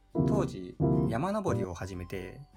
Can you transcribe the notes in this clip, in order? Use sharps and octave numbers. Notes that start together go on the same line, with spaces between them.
D2 C3 F3 A#3 E4
D2 C3 F3 A#3 E4
A#2 G3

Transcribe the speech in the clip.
当時山登りを始めて、